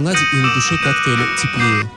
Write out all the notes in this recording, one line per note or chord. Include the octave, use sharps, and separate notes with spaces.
D#6 G6 A#6 C#7 D#7 F#7
D6 E6 D7 E7 F#7
F#6 G6 D#7
E6 A#6 C#7 D7
D7
D6 G6 C7